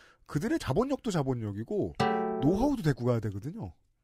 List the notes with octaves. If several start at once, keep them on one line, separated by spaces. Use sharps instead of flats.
F#3 A3 E4 G4